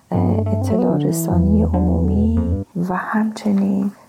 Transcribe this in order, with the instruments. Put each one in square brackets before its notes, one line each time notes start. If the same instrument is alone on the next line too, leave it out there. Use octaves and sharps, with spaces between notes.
[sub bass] G2 [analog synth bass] B3
[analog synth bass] A3
A3
C4
A3
B3
E3
D3
E3
[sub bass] F2
E2
[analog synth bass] D3
E3
D3
B2
F2
G2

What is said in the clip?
اطلاع رسانی عمومی و همچنین